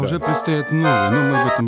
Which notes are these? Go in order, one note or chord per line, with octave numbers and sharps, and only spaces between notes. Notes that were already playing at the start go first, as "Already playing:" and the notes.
A#3 B3 G#4 A4 C#5 E5
D5
C5 F5 F#5 D#6 G6
B4 D5
G4 C#5 G#5
D#5 E5 A#5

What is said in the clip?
уже предстоят новые, но мы об этом